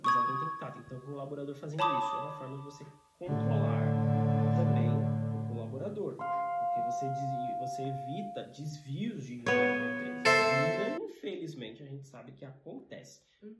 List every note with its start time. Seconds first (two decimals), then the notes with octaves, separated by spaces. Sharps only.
0.04 C#6 D#6 G#6
1.79 C#5 A5 B5 D6 D#6
3.27 A2 D3
6.19 F5 C6
9.46 B3 C#5
10.25 A4 C5 E5